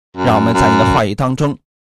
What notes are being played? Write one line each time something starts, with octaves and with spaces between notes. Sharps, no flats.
F#2
F#2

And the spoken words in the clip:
让我们在你的话语当中